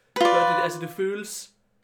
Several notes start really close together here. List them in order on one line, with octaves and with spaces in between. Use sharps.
B4 F4 D5